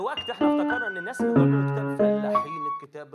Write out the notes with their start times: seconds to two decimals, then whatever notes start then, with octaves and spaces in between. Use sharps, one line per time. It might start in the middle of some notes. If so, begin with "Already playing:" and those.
0.17 F7
0.41 D4
0.70 F#6
1.19 A#3
1.36 C#3
1.99 G#3
2.35 C#6